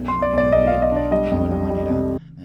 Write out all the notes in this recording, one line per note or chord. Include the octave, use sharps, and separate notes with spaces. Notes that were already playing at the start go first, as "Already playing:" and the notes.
Already playing: B1
C6
B3
D5
B1 D5
B1 D#5
F5
B1
D#5
D4 D5
G3 D#5
F2
G3
G3
C3